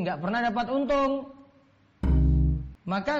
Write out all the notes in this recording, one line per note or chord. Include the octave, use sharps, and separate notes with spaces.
C2 D#3